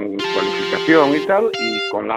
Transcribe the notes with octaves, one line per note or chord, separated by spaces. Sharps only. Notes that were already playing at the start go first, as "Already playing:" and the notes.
F4 G4 A5
F5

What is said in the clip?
cualificación y tal, y con la